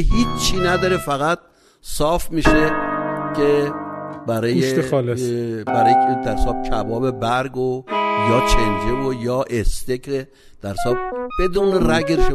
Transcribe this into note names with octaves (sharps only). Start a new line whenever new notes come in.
D#2 B2 C#6
C#2 E5
G1 D#4 G#6 E7
C3 F#5
G#3 E4
F5
F#4
B3
D#6
G3
A#2
C#5
F#4